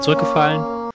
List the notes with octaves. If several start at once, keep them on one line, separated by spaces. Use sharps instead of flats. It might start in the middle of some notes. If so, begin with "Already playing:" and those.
Already playing: C#4
A#3
A#3